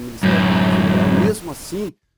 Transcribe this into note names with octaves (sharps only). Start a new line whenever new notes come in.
F#2 A2